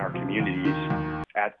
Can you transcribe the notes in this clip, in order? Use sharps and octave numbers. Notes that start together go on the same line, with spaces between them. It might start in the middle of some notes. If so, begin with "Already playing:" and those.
Already playing: D2 C3 F3
C3 F3
D#2
D#3
D#2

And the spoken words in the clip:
our communities at